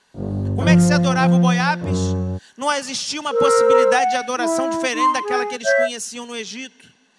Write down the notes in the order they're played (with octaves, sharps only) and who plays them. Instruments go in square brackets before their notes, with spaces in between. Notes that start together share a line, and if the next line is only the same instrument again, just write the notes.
[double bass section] G1
F3
F3
F#2
[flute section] A#4 C5 E6
F#5
E4
D#4 C6
G#4
C#5 E5 G6